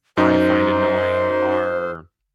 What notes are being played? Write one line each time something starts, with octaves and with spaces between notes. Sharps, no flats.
F#2 D#4 C5